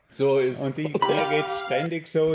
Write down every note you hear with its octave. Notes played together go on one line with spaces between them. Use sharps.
G4 F5 B5